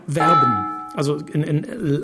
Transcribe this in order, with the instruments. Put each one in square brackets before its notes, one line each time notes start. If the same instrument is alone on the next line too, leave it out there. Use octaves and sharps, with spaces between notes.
[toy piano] D#4 F#5 G#5 E6